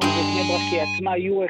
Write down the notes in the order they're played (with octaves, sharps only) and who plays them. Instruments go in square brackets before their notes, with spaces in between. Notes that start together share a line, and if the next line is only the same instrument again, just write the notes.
[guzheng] G2 G5 [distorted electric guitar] G#5 C6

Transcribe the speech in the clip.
ובבני ברק עצמה יהיו